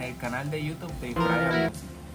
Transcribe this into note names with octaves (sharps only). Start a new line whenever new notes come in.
E3 F3 F4 A#4
E4 F#4 A#4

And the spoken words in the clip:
el canal de YouTube de Bryan Music.